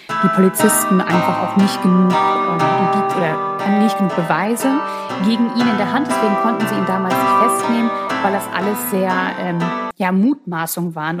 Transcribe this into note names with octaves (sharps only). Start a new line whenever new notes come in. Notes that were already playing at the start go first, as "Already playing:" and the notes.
E3 A3 E4
B2 A3 D#4 G4
A2 F#3 C4 D#4
B2 G3 C4
B2 G3 B3 D#4 G4
C3 E3 A3 D#4 G4
D#3 G3 B3
G3 D#4 G4
E3 A3 C4 D#4
G3 D#4 A4
B2 F#3 C4
A2 E3 B3 F#4
G3 C4 E4 G4
C3 F#3 A3
B2 G3 C4 E4 G4
G3 B3 D#4
A2 F#3 C4 E4 A4
A2 E3 B3
F#3 C4 D#4 A4
G3 B3 E4 A4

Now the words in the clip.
die Polizisten einfach auch nicht genug ähm, Indiz oder nicht genug Beweise gegen ihn in der Hand. Deswegen konnten sie ihn damals nicht festnehmen, weil das alles sehr ähm, ja Mutmaßungen waren